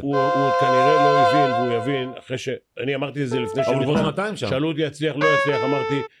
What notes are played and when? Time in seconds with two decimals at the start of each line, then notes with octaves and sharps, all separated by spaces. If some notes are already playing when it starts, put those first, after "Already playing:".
0.13 C5 F5
3.31 A4
3.58 E5
3.95 C2
5.21 C#5
5.51 A4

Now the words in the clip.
הוא עוד כנראה לא הבין, והוא יבין, אחרי ש... אני אמרתי את זה לפני אבל הוא כבר שנכנס, שנתיים שם, שאלו אותי יצליח, לא יצליח, אמרתי,